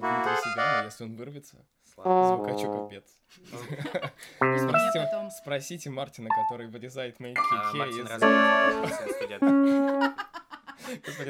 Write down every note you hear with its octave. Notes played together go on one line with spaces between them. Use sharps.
A#3 E4 F#4
G#4 A4 C5 F#5
F5 D#6 F6
D5 D#5 F5 F#5
F#3
G#2
C3
E5
A5
D6 C7
A3 C#4 C#5 D5
C#4